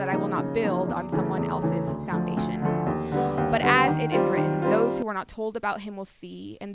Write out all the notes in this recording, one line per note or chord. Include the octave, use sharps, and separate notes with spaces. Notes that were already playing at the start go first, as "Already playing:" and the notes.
Already playing: C#3
F3 A#3 D#4
C#3
F3 A#3 D#4
E2
C#3 E3 A3 C#4
E2
C#3 E3 A3 C#4
D2
D3 F3 A3
D2
D3 F3 A3
D#2
D3 G3 B3
D#2
D3 G3 B3
D#3
G3 C4 F4
D#3
G3 C4 F4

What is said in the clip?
that I will not build on someone else's foundation. But as it is written, those who are not told about him will see, and